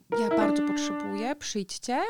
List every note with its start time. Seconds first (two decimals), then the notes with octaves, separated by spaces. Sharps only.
0.12 A#4
0.31 E4
0.41 D4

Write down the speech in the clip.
ja bardzo potrzebuję, przyjdźcie.